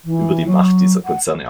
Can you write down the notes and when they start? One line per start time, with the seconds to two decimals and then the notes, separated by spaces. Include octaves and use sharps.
0.05 E3
0.46 F#3
1.05 F#5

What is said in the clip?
über die Macht dieser Konzerne